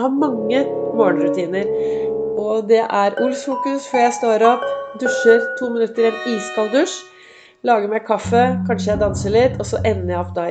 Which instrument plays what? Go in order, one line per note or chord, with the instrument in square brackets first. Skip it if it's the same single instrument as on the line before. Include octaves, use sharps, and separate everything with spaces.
[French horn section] G#2 C#3 F3 A4 A#4 C#5
D3 D4 A#4 C#5
D2 C#3 G#3 A4
[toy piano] C#5
B5
G#5
C#6
C#5
C5
C5
[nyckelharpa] F#4 D#5
[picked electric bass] G2 F#3
F#1 D2 C#3 C#4
E2 G2 A#2 C#3
F#2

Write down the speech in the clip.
har mange morgenrutiner. Og det er Ols-fokus før jeg står opp. Dusjer to minutter i en iskald dusj. Lager meg kaffe, kanskje jeg danser litt, og så ender jeg opp da